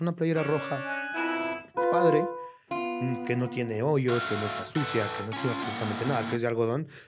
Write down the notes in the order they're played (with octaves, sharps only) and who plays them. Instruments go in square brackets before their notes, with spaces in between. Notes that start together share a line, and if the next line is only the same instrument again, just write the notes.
[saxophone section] C#4 D4
[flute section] D#5 G#5 F#6
[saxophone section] F2 B3 E4
[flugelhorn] F4 [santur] B4
[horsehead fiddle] B3 [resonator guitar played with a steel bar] F4
[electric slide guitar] A3 F#4 F5
A4 B4 F#5 A5
C#4 F4
A2 A#3 F#5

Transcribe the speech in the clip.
una playera roja, padre, mm, que no tiene hoyos, que no está sucia, que no tiene absolutamente nada, que es de algodón,